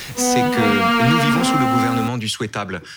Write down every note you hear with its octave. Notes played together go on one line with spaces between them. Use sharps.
B3
A#3
C4